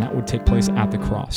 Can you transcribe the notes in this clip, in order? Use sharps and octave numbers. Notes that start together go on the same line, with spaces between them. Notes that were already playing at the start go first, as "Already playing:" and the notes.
Already playing: D3 F3 A3
G2
D3
D2 G3
E3
D2
C#3